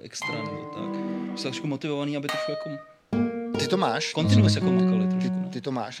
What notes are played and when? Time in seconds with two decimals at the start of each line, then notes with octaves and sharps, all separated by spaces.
0.22 D3 D#3 C6
0.75 D#3 G3 B3 E4
2.29 D#5
3.13 A#3
3.54 A#4
4.23 G#2
4.61 F#3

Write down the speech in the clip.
extra nebo tak. Že jsou trošku motivovaný, aby trošku jako ty to máš? Kontinuus jako makali trošku, ty, ne? Ty to máš?